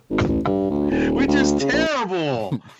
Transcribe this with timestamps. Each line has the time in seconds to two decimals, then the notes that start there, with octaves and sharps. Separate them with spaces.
0.10 G#1
0.28 A1
0.47 G2
0.70 D2
0.91 D#1
1.27 D2
1.60 C#3
1.72 A#1